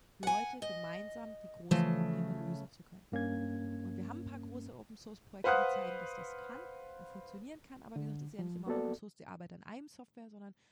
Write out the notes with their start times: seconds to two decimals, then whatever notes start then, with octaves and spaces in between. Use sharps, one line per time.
0.23 F#5 G#5
0.62 D#5
1.71 C#3 E3 F3 A3
3.12 G2 A#3 C#4 G#6
5.44 B4 C5 F5 F#5 D#6 F#6
7.96 D3
8.39 F3
8.66 A#3 B3 F#4 A4 D5